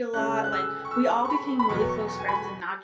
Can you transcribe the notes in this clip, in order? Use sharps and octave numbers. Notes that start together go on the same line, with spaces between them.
C#3 G#3 C#4 F#6
F#6
E6
C#6
E6
C#6
B5
B5
E2 B2 F#3 B3 C#6
C#6
C#6
G#5
B5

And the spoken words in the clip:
a lot. Like we all became really close friends, and not